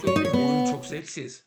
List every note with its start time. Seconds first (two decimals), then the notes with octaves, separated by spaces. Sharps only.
0.07 C#5
0.16 D#4
0.25 C#5
0.33 B3